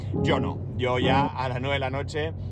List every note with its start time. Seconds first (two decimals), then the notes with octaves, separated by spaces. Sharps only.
0.13 F2 C#3 G#3 C#4 G#4
1.02 F2 C#3 G#3 C#4 G#4